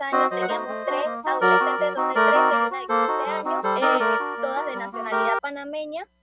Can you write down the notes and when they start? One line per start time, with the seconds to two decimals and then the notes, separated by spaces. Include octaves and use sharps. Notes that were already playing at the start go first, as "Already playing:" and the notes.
0.12 C4 F#4 C5 D#5
0.31 F#3 C5 D#5
0.42 F#5
0.49 A3 D#4 F#4 C5 D#5
0.68 A3
0.87 D4 F#4
1.05 A#3
1.24 D#4 F#4
1.41 F#3 A#4 D5
1.60 C4 F#4
1.79 F#3
1.97 C4 D#4 F#4
2.15 A3 A#4 D5
2.34 C4 D#4 F#4
2.52 A#3
2.71 F#4
2.89 A#3 A4 C5
3.08 D#4 F#4
3.27 G3
3.45 C4 D#4 F#4
3.63 G3 A4 C5
3.81 C4 D#4 A#4 D5
4.00 A3 A#4 D5
4.19 D4 F#4
4.37 A#3
4.55 D#4 F#4
4.74 G3
4.92 A#3 F#4
5.11 A3 G4 A#4